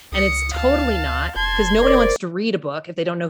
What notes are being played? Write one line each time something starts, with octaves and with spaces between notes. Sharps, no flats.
C#2 D#6 C#7
D2 F5 A5
F1 A5 C6 G#6
A#4 C5 D5